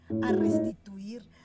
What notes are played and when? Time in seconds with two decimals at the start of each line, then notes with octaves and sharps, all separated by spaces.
0.10 A2
0.27 G#3 F#4
0.40 E4
0.46 A2
0.52 D#4